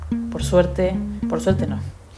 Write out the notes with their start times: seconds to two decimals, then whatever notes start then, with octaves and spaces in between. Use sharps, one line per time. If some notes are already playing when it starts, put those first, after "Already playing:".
Already playing: D#2
0.11 A#3
0.40 C#2 C#3
0.86 F#3
0.94 G#3
1.23 A#3
1.50 F#2 C#3 G#3
1.59 A#3
1.68 G#3